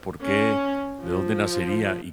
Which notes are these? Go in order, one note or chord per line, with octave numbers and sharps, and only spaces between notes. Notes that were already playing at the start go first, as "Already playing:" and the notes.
C#4
F3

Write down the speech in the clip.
por qué de dónde nacería y